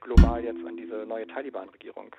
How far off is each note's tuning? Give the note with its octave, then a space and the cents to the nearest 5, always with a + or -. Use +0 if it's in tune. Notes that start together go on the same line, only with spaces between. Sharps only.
C4 -20 E4 +45